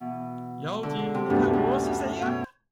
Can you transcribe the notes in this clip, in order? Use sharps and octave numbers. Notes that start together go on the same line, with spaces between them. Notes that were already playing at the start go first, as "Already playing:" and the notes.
Already playing: B2 E3
D3
D3
C3
D2 A2 D3 G3 B3
F#2
A2
B2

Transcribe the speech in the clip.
妖精，你看我是谁呀？